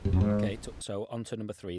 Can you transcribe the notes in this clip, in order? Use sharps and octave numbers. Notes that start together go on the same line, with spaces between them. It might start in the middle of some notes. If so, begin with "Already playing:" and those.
G2
F#2
G#2